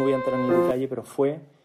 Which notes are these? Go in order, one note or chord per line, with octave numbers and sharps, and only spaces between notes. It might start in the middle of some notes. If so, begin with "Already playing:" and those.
Already playing: C5
F3 C4 F4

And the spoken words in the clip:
voy a entrar en el detalle, pero fue